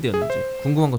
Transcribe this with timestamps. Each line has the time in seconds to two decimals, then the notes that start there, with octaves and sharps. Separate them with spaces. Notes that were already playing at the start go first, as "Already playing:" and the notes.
0.14 G#4
0.22 E5
0.30 C5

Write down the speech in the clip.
되었는지 궁금한 거